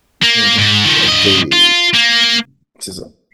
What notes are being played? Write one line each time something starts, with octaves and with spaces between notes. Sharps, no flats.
A#3
G#2
D#3 F3
G2 D#5
F4
A#3